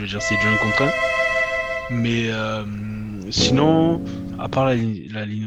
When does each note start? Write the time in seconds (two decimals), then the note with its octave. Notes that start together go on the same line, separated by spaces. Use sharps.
0.19 C5 E5
3.37 F#2 A2 C#3 B3